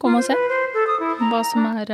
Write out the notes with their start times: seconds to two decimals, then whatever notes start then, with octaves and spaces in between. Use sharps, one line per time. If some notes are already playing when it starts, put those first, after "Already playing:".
0.04 F4
0.17 C5
0.29 B4
0.49 C5
0.74 A4
0.87 D#6
1.00 E4
1.20 A#5
1.55 D4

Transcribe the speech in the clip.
komme og se hva som er